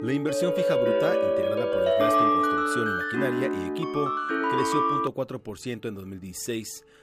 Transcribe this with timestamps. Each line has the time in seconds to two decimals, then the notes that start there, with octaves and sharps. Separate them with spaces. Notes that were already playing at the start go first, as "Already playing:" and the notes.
Already playing: D4 A4
0.29 C#5
0.43 B4
0.58 C#5
0.71 B4
0.86 A3 E4 G4 C#5
1.03 D5
1.14 C#5
1.43 D5
1.57 B4
1.72 C#5
1.86 E5
2.00 D4 A4 D6
2.14 D6
2.29 D6
2.43 F#6
2.58 E6
2.71 F#6
2.86 G6
3.01 A6
3.14 A3 D4 F#4
3.83 C#6
3.95 D6
4.06 E6
4.17 F#6
4.29 C#4 E4 A4 G6
4.44 B5
4.58 C#6
4.72 D6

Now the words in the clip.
La inversión fija bruta, integrada por el gasto en construcción y maquinaria y equipo, creció 0.4% en 2016,